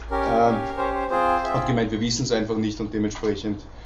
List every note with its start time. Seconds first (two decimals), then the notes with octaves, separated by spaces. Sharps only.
0.10 C#4 G4 A#4
0.44 C#4 G4
0.77 C#4 G4 C5
0.94 C5
1.10 C4 F4 G#4 C5
1.43 C4 F4 G#4 E5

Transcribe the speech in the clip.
ähm, hat gemeint, wir wissen es einfach nicht und dementsprechend,